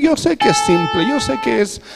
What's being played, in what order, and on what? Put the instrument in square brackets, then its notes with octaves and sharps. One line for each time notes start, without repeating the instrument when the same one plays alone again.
[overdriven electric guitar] A4 [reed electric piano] G#5